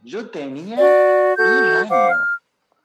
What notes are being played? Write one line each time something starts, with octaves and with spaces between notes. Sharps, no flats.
F#4 D5
F#4 A4 G6
C5 F5 F#5 D6
F6